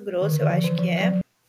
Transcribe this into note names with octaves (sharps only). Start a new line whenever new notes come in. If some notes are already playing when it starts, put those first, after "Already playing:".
D#3
D3
D#3
F3
E3
F3
F#3